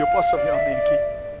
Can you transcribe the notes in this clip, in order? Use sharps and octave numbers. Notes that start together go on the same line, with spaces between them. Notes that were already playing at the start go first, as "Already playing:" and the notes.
Already playing: F5
D5
E5
D5